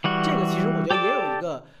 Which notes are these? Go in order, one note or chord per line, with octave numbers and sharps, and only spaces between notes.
E3 G3 F#4
G4 A4 D5 A5 D6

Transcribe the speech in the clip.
这个其实我觉得也有一个